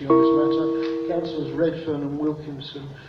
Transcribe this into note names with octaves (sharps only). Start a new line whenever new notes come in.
E4 A#4 C#6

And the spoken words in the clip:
you on this matter. Councillors Redfern and Wilkinson